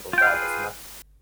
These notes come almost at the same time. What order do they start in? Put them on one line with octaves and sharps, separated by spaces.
F4 G5 F5 B4 G#4